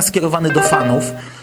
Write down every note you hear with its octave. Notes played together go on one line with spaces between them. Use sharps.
C5
G4
D#5
G4
D#5